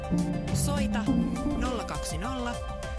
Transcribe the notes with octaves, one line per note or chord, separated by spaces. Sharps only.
D2 F3 D4
C2 G2 C#3 F#3
G#3
F3 A#3 C4 C#4
D#1 D4
B1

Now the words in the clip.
Soita 020